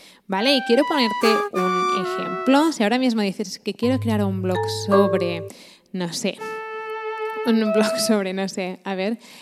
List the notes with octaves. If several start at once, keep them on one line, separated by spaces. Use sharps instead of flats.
G5
B5
G#4 D6
F#4 D6
E5
G#2
A4 G#5 A#5
G4 D5 D6
A4
E5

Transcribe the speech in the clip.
¿Vale? Y quiero ponerte un ejemplo. Si ahora mismo dices que quiero crear un blog sobre, no sé, un blog sobre, no sé, a ver,